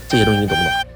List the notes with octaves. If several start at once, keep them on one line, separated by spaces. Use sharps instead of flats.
G5
G5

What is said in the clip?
这些东西你懂不懂？